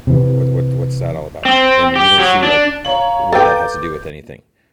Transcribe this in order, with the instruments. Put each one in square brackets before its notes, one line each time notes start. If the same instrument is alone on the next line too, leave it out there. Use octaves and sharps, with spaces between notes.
[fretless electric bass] C3 E3
[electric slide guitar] C4
G4
F#3
D4
[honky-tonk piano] C#5 F#7 [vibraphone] F5 A#5
[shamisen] A4 B4 G5 [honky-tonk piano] D6 G6 A6